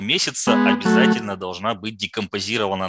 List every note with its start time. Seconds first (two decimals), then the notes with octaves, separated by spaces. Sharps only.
0.47 G#3 B3
0.85 F#3 A3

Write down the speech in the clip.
месяца обязательно должна быть декомпозирована